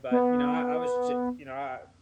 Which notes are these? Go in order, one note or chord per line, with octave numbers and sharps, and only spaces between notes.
B3